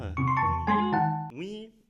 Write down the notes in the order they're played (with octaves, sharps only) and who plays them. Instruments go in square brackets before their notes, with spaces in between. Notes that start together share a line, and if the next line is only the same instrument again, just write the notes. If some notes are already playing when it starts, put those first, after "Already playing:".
Already playing: [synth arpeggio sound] E2
C3 C#6
C6
A5 C#6
E2
G#3 G#5 C6
D#3 F#5 A5